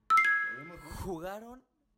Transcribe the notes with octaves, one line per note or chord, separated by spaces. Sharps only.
E6
C7
G#6